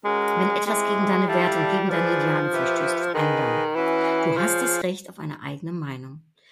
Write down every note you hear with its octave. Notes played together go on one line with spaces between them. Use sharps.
G#3 C#4 F#4 A#4
G#3 C4 E4 G4
G3 E4 A4 D5 F5 A5
F3 G#4 B4 D5
G4 B4 E5
D#3 G#4 B4 D#5
E3 C#4 F#4 B4 E5
F3 F4 G#4 C#5 F5